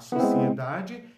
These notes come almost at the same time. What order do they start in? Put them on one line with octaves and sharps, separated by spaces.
B3 E4 C4 G#3